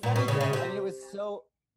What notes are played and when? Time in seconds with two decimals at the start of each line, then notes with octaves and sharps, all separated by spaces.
0.03 A#2
0.16 B2
0.28 C#3
0.41 C#3
0.53 C3